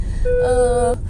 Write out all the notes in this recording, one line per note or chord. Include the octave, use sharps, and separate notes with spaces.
B4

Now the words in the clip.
เออ